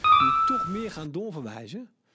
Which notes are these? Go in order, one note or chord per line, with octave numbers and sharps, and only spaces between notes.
D#6
D6
E6